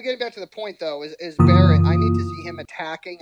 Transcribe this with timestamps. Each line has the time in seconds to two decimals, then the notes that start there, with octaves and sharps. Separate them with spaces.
1.39 F#2 C#3 E3 A#3 F4 D#6